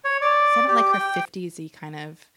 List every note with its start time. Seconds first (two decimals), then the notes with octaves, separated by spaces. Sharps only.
0.05 C#5
0.22 D5
0.68 G4
0.93 G5